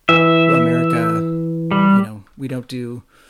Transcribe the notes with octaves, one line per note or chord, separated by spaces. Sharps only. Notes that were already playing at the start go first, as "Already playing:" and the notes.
E3 E5
G3